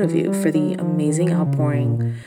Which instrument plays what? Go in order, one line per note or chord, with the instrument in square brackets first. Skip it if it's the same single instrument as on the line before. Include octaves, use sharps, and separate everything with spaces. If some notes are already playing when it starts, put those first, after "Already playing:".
[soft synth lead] E3
G3
F#3
F3
D#3
E3
F3
C#3
C3
B2
A#2
A#2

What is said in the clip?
of you for the amazing outpouring